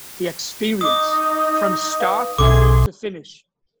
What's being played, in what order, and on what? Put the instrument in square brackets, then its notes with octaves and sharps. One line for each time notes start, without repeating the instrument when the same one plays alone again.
[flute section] D#4 [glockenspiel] D6 D#6
[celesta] B4 F5
[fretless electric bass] B1 B2 C#4 [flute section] G#4 C6 [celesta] A4 E5 [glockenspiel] D6